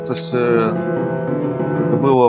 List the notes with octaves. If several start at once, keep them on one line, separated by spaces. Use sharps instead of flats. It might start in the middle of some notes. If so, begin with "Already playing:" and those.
Already playing: E3 G#3
E3
F3
E3
F3
E3
F3
C3 E3
B2 D3
C3
D3
C3 E3
D3 F3
E3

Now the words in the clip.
то есть, э, это было